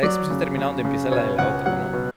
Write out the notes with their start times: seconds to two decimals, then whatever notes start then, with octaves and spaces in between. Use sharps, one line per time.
0.03 F#3 D5
0.30 C#3
0.57 C#3
0.85 C#3
1.12 B2 C#5
1.38 C#2 F#5
1.66 F#3 F#5
1.93 B2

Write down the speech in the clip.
de expresión termina donde empieza la de la otra, ¿no?